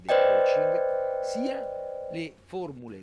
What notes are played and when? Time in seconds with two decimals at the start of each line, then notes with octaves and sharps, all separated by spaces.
0.09 B4 C5 D5 D#5 G5